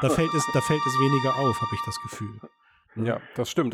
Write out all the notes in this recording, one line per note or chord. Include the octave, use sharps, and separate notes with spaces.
A#5 D6